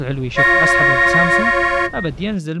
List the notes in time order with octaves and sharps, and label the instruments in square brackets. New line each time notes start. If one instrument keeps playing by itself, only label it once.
[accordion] F4 C#5 [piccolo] A#6